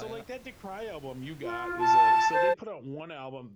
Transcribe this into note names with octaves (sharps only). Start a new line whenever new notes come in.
F4
A5
C5